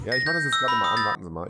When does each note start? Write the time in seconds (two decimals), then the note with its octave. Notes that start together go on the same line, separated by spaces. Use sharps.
0.12 A#6
0.26 G6
0.53 E6
0.68 B5
0.84 D#6
0.97 A6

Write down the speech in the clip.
Ja, ich mache das jetzt gerade mal an, warten Sie mal.